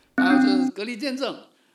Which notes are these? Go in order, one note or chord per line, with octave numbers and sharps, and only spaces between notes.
C4
D4